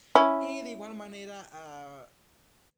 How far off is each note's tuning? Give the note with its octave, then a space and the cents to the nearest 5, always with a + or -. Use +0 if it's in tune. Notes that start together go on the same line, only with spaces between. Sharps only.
C#4 +0 E4 +0